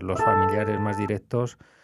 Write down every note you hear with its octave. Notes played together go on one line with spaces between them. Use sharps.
A4 E5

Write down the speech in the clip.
los familiares más directos